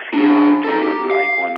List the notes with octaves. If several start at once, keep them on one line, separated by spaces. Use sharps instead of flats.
D4 G#4
D#4 A4
G4
F5